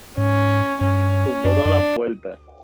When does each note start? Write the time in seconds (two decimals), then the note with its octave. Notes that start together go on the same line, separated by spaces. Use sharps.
0.17 G#2 C#4
0.81 G2 C#4
1.44 F#2 D4
1.65 F#2